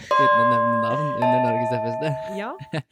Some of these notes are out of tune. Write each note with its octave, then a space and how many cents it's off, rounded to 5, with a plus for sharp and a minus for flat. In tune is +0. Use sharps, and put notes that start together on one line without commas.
D5 +0 C6 +0
D#5 +45 A5 +0